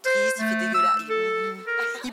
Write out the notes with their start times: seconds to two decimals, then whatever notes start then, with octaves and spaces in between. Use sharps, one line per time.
0.06 C5
0.38 A3
0.74 E6
1.10 A4
1.67 A#4